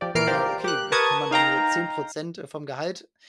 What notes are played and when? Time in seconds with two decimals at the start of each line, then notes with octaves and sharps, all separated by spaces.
0.01 F3 G4 D5
0.15 A#2 E3 A#4 F6 C7 D7
0.27 F4 G4 A#4 C5 D5
0.64 G4 F#6
0.92 A#4 B4 A5 C#6 D#6 G#6
1.31 D#4 F5 G5 A#5